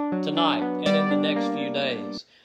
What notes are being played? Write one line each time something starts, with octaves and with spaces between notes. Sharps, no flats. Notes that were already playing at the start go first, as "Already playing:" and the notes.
Already playing: D4
F#3
D4
B3
G3 D5
D4
A#3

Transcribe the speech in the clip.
tonight and in the next few days.